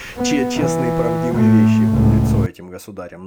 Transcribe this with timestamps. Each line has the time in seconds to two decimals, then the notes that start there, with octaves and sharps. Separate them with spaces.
0.17 B3
0.56 E3
1.32 A2 A3
1.92 C#2 A2